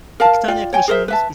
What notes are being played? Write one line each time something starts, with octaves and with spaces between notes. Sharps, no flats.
A#4 F5 A5
F4 D5 G5
C#5 G5 G#5
G#4 A#4 C5 E5
B4 E5 A5